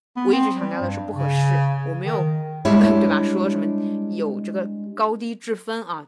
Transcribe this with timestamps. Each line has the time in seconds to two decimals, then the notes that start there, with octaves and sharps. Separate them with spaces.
0.16 B3
0.33 C4
0.58 G3
0.82 G2
1.15 C#3
2.05 D#3
2.65 G3 G#3 D4 E4 G4 C#5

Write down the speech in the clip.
我一直强调的是不合适，我没有对吧？说什么有这个高低之分啊？